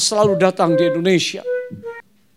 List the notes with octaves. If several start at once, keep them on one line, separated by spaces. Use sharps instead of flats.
D5
C5
B4
A#4